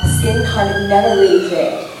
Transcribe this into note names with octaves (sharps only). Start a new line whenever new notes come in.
F2 A#2 D3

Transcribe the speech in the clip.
skin kind of never really cleared.